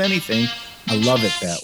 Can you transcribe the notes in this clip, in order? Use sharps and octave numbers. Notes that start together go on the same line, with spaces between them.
G3
A#3
C4
D4
F4